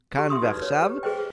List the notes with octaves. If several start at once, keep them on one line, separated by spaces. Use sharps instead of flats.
G4
E5 C6 D#6
D#4 F#4 B4 D5
B4 C#5
G4 B4
G#4 B4 C5 D#5 G5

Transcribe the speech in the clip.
כאן ועכשיו,